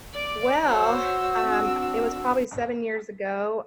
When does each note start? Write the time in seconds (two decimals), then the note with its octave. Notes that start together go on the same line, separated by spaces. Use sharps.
0.13 D5 D6
0.67 F#4 C5 C#5 E6
1.43 C4 D4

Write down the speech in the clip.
Well, um, it was probably seven years ago.